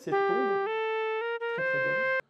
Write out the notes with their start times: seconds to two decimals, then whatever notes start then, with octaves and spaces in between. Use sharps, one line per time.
0.11 G4
0.66 A4
1.21 A#4
1.40 A#4
1.58 C5